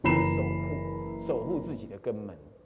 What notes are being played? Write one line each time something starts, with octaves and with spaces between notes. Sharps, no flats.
F#1 E3 A#5 B5 C7 E7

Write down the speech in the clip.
守护守护自己的根门。